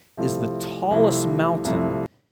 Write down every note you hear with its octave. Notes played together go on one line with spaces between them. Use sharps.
C2 C3 F3 A3 E4
C2 C3 F3 A3 E4
C2 C3 F3 A3 E4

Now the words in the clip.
is the tallest mountain